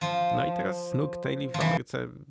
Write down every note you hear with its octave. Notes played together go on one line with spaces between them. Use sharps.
F3
F3
E3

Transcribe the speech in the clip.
No i teraz Nook Taylor w Ameryce